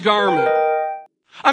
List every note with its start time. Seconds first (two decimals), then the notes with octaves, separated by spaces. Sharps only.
0.19 B4
0.28 G5
0.37 A#4
0.46 D#5
0.55 G5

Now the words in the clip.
garment? I